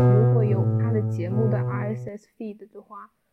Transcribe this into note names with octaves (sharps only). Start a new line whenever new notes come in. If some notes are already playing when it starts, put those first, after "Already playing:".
Already playing: B2
A2
B2